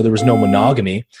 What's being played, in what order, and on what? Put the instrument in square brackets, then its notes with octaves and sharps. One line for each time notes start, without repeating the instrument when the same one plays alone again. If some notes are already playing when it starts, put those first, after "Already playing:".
[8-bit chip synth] C4 A4 F5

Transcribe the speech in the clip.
there was no monogamy.